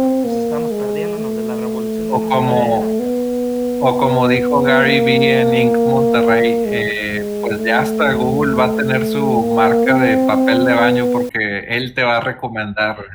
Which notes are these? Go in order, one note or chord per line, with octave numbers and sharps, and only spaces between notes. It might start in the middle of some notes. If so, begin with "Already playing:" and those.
Already playing: C4
A#3
G#3
A3
B3
A#3
G#3
G#3
A3
A#3
C4
C4
B3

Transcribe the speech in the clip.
pues estamos perdiéndonos de la revolución de O como- era, cabrón. O como dijo Gary Vee en Inc. Monterrey, eh, pues ya hasta Google va a tener su marca de papel de baño porque él te va a recomendar.